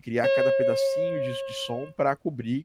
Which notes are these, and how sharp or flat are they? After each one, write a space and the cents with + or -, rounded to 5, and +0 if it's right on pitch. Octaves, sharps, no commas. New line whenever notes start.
C#5 -40